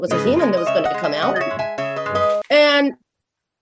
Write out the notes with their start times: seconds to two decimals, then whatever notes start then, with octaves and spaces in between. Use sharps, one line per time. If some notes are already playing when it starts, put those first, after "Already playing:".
0.11 C#3 B4 D#5
0.39 G#3
0.57 D#5
0.66 C#3 C#5 E5
0.85 D#5 F#5
0.94 G#3
1.04 E5 G#5
1.22 C#3 D#5 F#5
1.36 D#5
1.41 C#5 E5
1.50 G#3
1.59 E5 G#5
1.78 C#3 C#5 E5
1.96 B4 D#5
2.06 G#3
2.15 B4 D#5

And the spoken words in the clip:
was a human that was going to come out. Yeah. And